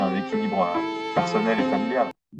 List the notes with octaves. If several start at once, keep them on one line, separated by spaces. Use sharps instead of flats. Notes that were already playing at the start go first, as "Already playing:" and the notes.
Already playing: C4 G4
A3 A4
E4
F3
C4